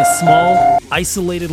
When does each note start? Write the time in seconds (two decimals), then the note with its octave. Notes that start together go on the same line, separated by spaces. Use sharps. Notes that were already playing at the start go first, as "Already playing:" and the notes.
Already playing: F5
0.27 F5
0.57 F#5